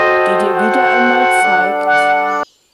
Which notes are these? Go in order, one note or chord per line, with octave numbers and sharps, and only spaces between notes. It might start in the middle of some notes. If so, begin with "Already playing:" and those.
Already playing: F#4 A4 C5 D#5 G5
F#5
G3 D4 A4 D5
F#5